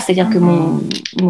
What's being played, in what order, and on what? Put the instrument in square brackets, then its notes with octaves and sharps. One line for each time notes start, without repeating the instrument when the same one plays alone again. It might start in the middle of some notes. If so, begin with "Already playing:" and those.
[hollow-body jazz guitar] A2
A2
D3